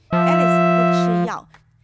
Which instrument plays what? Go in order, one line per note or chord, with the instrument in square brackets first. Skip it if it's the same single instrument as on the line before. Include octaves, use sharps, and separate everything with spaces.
[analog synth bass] F3 [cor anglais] E5